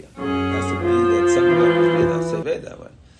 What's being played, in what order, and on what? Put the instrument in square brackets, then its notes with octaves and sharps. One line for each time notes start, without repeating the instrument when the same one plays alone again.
[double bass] F#2 [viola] C#4 G#4
[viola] F3
[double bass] E3